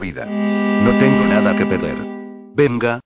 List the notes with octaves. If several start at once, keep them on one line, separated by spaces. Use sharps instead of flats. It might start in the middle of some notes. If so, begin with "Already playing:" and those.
G#3 B3 G4